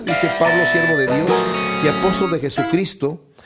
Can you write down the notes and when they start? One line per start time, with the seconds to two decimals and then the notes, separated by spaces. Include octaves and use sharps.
0.09 G3 D5 E5 F5
0.45 B2 E4 A#5 A6
1.08 C#2 G2 B4 D#5 A5
1.29 F3 F#3 A3 F#4 A#4 G#5 D#6
1.55 C#4
2.58 E4 F5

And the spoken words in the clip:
Dice Pablo, siervo de Dios y apóstol de Jesucristo,